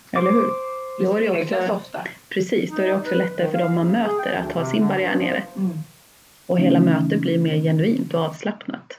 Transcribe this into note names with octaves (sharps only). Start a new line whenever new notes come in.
C5 D6
D#4
B4
D#3
F5
C#3
G#4
G5
D2
C3
D3
G2
F3
C#3 E3 A3 C#4 D#4